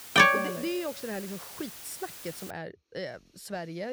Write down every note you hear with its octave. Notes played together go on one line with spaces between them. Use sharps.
C#5 D5 G5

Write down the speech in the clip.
Inte Och det, det är ju också det här liksom skitsnacket som är eh, Sverige.